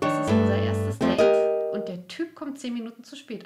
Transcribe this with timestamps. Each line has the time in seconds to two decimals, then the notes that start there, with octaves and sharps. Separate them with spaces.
0.02 D#3 D4 C#5
0.27 G2 A3
1.01 F2 F3 A3 C4
1.18 G4 A#4 D#5